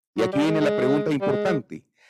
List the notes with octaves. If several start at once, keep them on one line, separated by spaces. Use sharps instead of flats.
F#3
G3
G#3
G#3
G3
G#3
G#3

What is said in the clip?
Y aquí viene la pregunta importante.